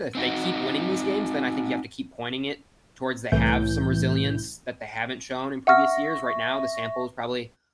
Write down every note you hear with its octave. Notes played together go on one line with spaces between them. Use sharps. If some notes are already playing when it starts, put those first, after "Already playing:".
C4 D#4 F#4
C2 A2 E3 G6
E5 F#5 C#6 F6 A#6